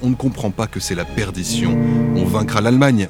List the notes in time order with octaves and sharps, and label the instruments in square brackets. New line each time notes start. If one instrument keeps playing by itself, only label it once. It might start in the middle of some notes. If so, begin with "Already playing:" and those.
[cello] A#2 D3